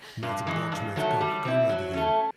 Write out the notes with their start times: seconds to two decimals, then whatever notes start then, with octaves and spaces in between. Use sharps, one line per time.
0.23 G2
0.47 E3 G#3
0.72 G2
0.96 D#3 F#3 A3
1.21 G3
1.45 C4 E4
1.69 F#3
1.94 A3 C#4